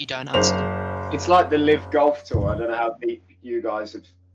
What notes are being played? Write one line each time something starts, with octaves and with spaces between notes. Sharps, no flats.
F#1 C#3 C5 F7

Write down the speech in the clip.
you don't answer them. It's like the Live Golf Tour. I don't know how deep you guys have,